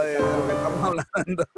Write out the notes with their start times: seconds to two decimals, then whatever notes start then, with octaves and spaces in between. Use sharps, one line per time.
0.19 F1 F2 D3 C5
0.49 D5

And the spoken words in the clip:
de, lo que estamos hablando.